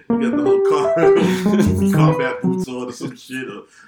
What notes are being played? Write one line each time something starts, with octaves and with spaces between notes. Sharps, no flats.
A#3
D4
G4
E5
G4
F#3
G#3
F#2
G3
D#3
B4
F#3